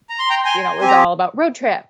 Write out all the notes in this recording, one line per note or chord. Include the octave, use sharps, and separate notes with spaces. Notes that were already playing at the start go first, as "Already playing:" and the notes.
A#5
C6
G5 A#5
G#5 C6
C4 G4 G#5
A#5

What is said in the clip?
you know, it was all about road trip.